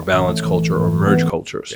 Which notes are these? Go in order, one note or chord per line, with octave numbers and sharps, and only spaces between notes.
A1 A2 E3 C#4 C#5
A3 A4
A1 A2 E3
G#2 E3 A3
E3 A3 B3 B4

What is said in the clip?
balance culture or merge cultures.